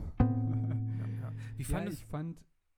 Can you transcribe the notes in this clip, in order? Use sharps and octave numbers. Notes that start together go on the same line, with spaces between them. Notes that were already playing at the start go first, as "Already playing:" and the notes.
A2 B3 C4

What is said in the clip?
ja. Wie fandest ja, ich fand.